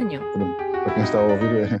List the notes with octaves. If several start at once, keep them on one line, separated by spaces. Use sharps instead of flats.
G#4
G#4
G#4
G4
F#4
E4
D#4
D#4
D4
D#4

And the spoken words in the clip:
nenhum. para, para quem está a ouvir é,